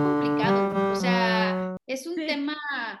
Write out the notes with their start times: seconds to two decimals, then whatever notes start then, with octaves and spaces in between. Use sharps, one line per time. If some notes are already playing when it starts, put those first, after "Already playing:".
Already playing: D3
0.45 G3
0.74 G3
1.02 F#3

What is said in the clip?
complicado, o sea, es un tema